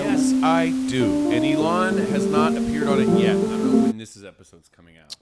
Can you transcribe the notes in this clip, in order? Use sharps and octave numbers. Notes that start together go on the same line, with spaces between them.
D4
C4
D4
F4
D#4
A3
G3
A3
G3
A#3
A3
G3
A3
F3
G3
A3
C4
A#3